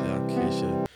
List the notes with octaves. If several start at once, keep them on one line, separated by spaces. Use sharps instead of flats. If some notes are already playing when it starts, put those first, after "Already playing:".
Already playing: C3 E3 G3
B3